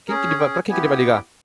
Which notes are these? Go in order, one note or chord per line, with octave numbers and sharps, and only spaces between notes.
C#4 G#4 A#4
C#5
G5
G#5
B3 E4 G4 G#5
G5